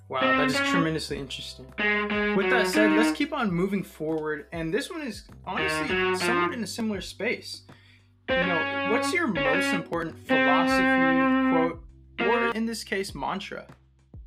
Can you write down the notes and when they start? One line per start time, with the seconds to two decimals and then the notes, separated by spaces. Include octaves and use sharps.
0.22 C4
0.54 C#4
1.79 G#3
2.11 G#3
2.43 F#3
2.74 D#3
5.58 D#3
5.90 F#3
6.21 F3
8.30 C4
8.42 C#4
9.37 C#4
9.45 C4
9.53 C#4
10.31 C4
12.20 A#3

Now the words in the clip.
Wow, that is tremendously interesting. With that said, let's keep on moving forward. And this one is honestly somewhat in a similar space. You know, what's your most important philosophy, quote, or in this case, mantra?